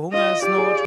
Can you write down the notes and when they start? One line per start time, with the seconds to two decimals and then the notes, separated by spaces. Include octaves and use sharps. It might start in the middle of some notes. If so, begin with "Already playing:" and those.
0.13 F4 D#5
0.42 G4 D5
0.58 G#4